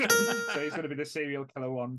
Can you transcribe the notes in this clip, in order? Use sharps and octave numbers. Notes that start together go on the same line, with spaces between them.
A#4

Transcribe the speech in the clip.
he's going to be the serial killer one.